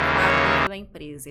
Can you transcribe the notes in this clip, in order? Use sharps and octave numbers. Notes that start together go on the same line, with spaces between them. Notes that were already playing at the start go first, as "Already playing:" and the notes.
Already playing: D#2 C#3 E3 A#3
C#5